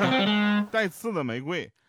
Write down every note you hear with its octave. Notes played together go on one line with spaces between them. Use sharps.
C3
C4
G3
G#3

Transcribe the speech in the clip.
带刺的玫瑰。